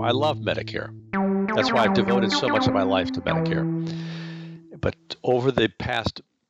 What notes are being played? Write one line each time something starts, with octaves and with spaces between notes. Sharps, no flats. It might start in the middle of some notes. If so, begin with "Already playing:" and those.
Already playing: A2
G3
A3
C4
A#3
A3
G3
G3
D4
D4
C4
E3